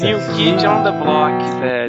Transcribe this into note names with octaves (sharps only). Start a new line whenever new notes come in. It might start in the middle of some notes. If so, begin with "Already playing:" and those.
Already playing: C3 E3 C5 E5
A2 E3
E5
F#5
G5
B2 F#3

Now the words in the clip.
New Kid que- on the Block, velho.